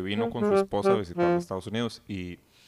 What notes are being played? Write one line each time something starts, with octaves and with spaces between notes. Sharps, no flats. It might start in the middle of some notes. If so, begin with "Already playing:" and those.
A#3
G#3
G3
G3
F3